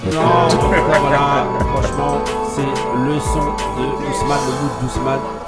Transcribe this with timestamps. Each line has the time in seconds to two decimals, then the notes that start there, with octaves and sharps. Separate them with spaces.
0.20 B2 G3 A3
0.35 B3
0.50 A3
0.64 G3
0.78 A3
0.92 G3
1.04 A3
1.18 G3
1.38 B2 G3 A3
1.68 B3
1.83 C4
1.98 B3
2.13 A3
2.27 A3
2.57 C3 E3 G3 B3
2.72 A3
2.87 G3
3.10 B3
3.16 A3
3.26 G3
3.36 G3
3.46 A3
3.61 G3
3.76 A2 G3 A3
4.05 G3
4.20 A3
4.35 B3
4.50 C4
4.94 A2 E3 G3